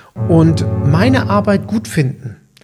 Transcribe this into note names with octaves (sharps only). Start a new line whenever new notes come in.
F#2 A2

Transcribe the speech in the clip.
und meine Arbeit gut finden